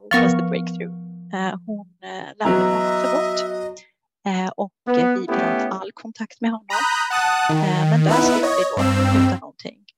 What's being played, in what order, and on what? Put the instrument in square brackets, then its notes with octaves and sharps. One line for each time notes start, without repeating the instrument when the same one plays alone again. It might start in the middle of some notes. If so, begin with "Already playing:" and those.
[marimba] F3 A#4 [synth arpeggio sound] B3 C#6 F6
[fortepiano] E3 F#3 B3 [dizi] D#5 [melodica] E5 [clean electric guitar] A#5
[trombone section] B3
A3 B3 C#4 E4 G4
[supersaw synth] A#5 B5 D#6 F#6 G6
F#5 A5 D#6 F#6
D#3
B3 D#4 E4 B4
C#5 D#5
G2 C4 E6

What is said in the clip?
was the breakthrough. Eh, hon eh, lämnade honom för gott eh, och vi bröt all kontakt med honom. Eh, men där stod vi då utan någonting.